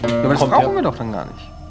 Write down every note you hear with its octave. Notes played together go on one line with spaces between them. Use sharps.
A#2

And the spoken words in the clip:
aber das brauchen wir doch dann gar nicht.